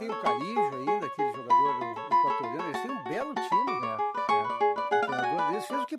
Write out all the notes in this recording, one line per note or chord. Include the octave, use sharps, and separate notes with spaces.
A4 C#5
G#4 C#6
C#5
G#4
C#5
G#4 C#6
C#5
G#4
C#5
F4 B5
A4 C#5
F4
A4 C#5
F4 B5
A4 C#5
F4
A4 C#5
F#4 A5
C#5
F#4
C#5
F#4 A5
C#5 B5
F#4 D6
C#5
G#4
B4 D5
G#4 C#6
B4
D5
G#4
B4 D5
G#4 F#5
F5
B4 D5 F#5
F#5
F#4 G#5
B4 D5
F#4
B4 D5